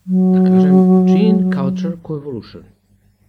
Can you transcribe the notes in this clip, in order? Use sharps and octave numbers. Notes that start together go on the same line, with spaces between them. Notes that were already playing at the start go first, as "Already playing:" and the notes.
F#3